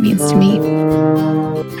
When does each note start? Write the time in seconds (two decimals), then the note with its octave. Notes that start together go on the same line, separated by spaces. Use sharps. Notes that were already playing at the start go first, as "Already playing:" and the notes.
0.20 D3
0.49 D#3